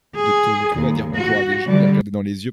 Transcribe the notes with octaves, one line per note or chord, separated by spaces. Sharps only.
G#4
D#2
F#4
D3 G3